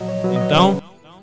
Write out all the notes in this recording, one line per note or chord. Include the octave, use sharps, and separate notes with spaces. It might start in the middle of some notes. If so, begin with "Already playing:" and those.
Already playing: A#2 F3 F#3 D#5
C#5
F#3 B4
D#5
C#5
C#3 B4